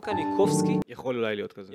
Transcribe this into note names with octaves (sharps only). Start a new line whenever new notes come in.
G#5
G2 A5
D#3 F#3 A3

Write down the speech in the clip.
קניקובסקי יכול אולי להיות כזה.